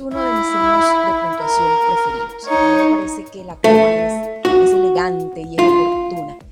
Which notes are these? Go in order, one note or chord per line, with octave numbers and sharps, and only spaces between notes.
E4
A#4
D#4 C#5
A3
F#4
F4